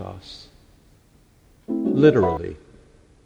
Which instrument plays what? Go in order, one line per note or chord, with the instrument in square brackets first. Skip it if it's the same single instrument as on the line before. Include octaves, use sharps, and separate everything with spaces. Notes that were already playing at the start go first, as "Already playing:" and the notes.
[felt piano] A3 C4 E4
G3 A3 C4 C#4 D#4 F#4
F4 F#4 A4 D5 D#5
A4 B4 C#5 E5 F#5 B5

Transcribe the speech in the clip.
us. Literally.